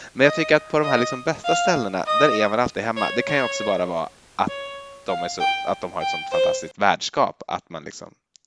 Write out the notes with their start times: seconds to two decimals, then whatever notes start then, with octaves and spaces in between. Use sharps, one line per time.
0.24 D#5
0.84 D#5
1.45 F5
2.06 D#5
2.96 C#5
3.27 C#5
4.48 C#5
5.09 F5
5.40 G5
6.01 G5
6.31 C5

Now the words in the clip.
Men jag tycker att på de här liksom bästa ställena, där är man alltid hemma. Det kan ju också bara vara att de, är så, att de har ett sånt fantastiskt värdskap att man liksom